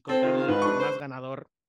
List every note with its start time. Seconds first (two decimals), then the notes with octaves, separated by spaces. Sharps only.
0.09 C4 A4 C5
0.23 D#3 F4
0.36 F5
0.48 G#2 B4
0.62 F2 C3 D4 C#6
0.78 C5